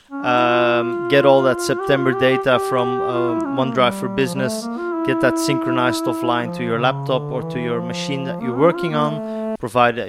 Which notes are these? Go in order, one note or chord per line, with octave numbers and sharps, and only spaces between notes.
C#4
D4
E4
F4
G4
F4
G4
G4
G4
F4
E4
C#4
A#3
G3
F3
G3
A3
A#3
F4
E4
F3
C#3
D3
E3
F3
A#3
C#4
F4
A#3
A3